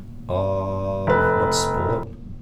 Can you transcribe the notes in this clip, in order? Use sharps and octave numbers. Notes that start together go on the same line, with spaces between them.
F1 B4